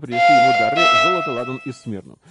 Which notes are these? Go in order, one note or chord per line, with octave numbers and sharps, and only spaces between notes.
F5
E5